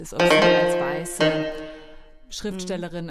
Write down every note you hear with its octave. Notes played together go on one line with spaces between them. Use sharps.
F3
D#3
F3
D#3